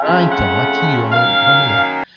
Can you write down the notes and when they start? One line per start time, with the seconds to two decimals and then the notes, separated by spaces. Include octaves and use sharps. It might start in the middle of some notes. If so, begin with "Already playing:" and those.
Already playing: F2 C#3 A3
0.08 F5
0.30 F#5
1.12 F#2 D#3 A#3 F5